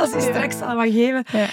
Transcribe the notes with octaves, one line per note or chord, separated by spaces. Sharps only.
A4
A2 E3 A3 B4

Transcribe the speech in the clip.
Dat is straks allemaal geven.